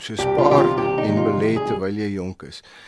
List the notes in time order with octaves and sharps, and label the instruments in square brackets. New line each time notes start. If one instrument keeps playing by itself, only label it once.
[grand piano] C2 [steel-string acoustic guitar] G4
[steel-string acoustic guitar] F4
[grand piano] C3 D#3 A#3 [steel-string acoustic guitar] G4
[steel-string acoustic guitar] F4
[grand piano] C2 [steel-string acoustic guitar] G4
[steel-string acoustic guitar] D#4
[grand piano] C3 D#3 A#3
[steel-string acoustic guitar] F4
[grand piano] D#3
[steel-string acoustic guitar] G#4
[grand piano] G3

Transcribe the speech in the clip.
So spaar en belê terwyl jy jonk is.